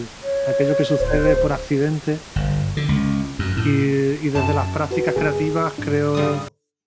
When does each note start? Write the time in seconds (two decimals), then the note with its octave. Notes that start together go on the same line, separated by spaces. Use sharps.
0.23 C#5
1.00 D1 C5
2.36 G1
2.77 D3
2.89 C#2
3.39 F#2
3.57 A2
4.35 F#2 A5
4.91 F#4 B4
5.16 G1 G#4
5.78 G#2 D4
6.15 C#3 G3 D#6